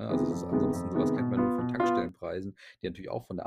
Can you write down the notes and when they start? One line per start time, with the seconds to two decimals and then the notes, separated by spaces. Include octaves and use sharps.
0.09 C3 D#3 G#3 B3
0.31 F2
0.52 C3 D#3 G#3 B3
0.73 F2
0.95 C3 D#3 G#3 B3
1.16 B2
1.37 B3 F4
1.58 B2
1.80 B3 F4